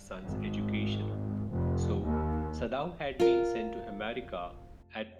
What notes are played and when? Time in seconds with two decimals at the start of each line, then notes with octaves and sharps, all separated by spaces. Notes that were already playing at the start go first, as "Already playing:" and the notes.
0.24 G#1
1.52 F1
2.04 D#2
3.20 F4 A#4